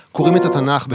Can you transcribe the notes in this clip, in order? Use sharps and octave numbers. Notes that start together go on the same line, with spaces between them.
B2 F#3 F4